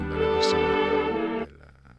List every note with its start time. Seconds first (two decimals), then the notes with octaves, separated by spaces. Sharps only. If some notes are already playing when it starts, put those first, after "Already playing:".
Already playing: G3 B3 D4
0.16 A4
1.14 E3 G3 A#3